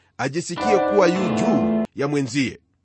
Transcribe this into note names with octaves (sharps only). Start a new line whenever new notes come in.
D4 D#4 C5 F#5 B5
E2 A3 F4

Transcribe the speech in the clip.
ajisikie kuwa yu juu ya mwenzie.